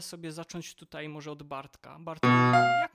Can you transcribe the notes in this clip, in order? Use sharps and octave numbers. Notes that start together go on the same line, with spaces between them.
B2
F5